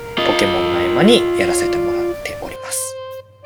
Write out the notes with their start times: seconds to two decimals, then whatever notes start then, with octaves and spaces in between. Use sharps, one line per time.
0.18 F4 D#5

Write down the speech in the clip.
ポケモンの合間にやらせてもらっております。